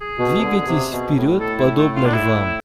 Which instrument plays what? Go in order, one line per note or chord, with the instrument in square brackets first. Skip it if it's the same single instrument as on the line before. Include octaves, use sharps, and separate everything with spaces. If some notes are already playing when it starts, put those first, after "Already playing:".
Already playing: [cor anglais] G#4
[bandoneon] B2
C3
D3
C3
B2
A2
[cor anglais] A4
E4
A3
F4
D4
E4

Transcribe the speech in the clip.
двигайтесь вперед, подобно львам,